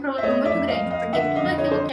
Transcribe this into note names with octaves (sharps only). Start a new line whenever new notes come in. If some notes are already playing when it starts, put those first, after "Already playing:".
E5
A3 C#5 D#5
D5 E5
F2
D#5 F5
F2
D#5 F5
D3 E5 F#5
D#5 F5
F2
C#5 D#5
D3 C5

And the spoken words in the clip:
problema muito grande, porque tudo aquilo que